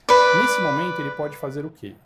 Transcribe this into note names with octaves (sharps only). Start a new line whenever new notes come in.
B4 D5